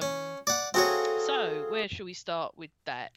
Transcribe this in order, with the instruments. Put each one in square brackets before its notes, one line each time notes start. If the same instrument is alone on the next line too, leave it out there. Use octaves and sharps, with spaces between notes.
[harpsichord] C#4
D5 F#5
[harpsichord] C4 F#4 C#5 [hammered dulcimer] G#4 A4 F5